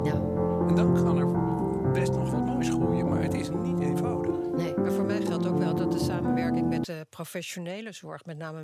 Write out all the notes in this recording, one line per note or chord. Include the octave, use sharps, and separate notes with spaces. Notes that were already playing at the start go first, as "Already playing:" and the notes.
Already playing: F1 F2 D3
F1
F2
F3
C3
F2
C2
G3
C3
C2
B3
E3
F2
G1
C4
F3
D3
F2
F4
C4
G3
A2
F3
D3
E2
F1
B3
E3